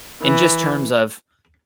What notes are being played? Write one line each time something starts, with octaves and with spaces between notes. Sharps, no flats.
E3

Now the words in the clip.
in just terms of